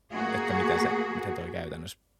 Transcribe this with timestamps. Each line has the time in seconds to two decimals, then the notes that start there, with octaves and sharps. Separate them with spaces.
0.12 A#3 F#4 G#4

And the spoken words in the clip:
että miten, se, miten toi käytännössä